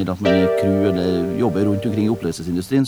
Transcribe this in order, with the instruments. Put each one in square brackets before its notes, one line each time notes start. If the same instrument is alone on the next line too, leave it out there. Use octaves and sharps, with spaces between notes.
[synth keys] G4 A#4 D5 E5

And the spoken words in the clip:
eller at man er crew, eller jobber rundt omkring i opplevelsesindustrien.